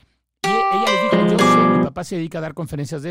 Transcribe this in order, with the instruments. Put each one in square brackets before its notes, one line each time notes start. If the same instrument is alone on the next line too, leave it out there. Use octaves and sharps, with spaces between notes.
[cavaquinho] G4
C5 D5 B5
[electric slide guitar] F3 G#3
[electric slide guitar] B2 F3 G3 [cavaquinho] G#4 D6